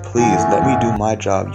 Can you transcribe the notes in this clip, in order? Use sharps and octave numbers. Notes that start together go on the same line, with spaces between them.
E2
A3
E2
B2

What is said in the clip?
Please let me do my job.